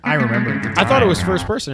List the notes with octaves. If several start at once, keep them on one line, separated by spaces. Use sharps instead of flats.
B3
A3
G#3
C#3
A2
G#2
G#2
F2
F#2
F2